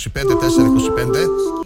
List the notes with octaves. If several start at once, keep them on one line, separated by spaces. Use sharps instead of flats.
G4
E4
C4
A4
G4
G4
E4